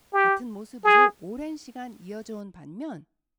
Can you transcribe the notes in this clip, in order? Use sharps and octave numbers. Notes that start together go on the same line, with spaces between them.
G4
G#4